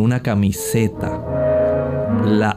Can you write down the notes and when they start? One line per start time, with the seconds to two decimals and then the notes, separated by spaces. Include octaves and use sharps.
0.55 C3 A4
0.93 A#1 E2 D#4
1.23 E2 C#3 C5 D#5
2.04 G#2 A#3 B3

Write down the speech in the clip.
una camiseta. La